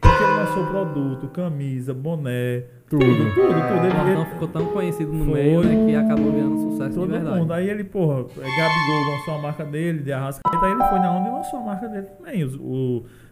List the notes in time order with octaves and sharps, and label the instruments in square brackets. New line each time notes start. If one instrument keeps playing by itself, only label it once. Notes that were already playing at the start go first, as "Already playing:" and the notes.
[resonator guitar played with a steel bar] D#3 G3 B4 C5
[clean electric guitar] C#5 [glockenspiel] A6
[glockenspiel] B5 E6 G#6
[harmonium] B3 C4 D#5 [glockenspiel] E6 B6
[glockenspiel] G6 B6 C7
G#5 A6
[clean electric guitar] C#3 E3 A#3 [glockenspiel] A5 F6 A6
[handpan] G#4
A3
D#4
[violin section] A5 C6 C#6
[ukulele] B5 [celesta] E6
[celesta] D5 F#5 [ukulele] G5